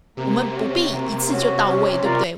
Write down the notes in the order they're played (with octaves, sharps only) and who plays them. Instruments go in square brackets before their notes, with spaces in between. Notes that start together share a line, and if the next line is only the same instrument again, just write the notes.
[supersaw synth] C3 [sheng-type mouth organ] A#3
[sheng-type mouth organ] C#4 F#4
A#3
C#4 F#4
[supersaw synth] C3 [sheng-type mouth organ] C#4
[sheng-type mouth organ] F4 A#4 D5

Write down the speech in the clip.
我们不必一次就到位，对不对？